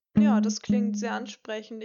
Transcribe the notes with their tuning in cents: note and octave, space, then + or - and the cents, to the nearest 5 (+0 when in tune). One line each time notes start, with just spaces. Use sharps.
G#3 +35
G#3 -5